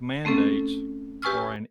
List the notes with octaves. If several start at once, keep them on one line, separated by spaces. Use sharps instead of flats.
A3 C4 C#4 A4
G4 B4 G#5 C#6 E6 F6